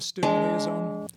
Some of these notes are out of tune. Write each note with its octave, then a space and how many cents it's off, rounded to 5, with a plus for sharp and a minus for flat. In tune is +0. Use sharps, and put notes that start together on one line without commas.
G#3 +0 D4 -30